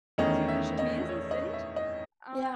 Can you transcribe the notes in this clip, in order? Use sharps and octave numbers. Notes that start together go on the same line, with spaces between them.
E2 D#3 A3 C#4 D#5
E5
D#5
C#5
D#5
E5
D#5